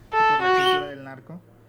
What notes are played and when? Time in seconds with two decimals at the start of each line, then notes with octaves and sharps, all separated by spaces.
0.13 A4
0.42 F#4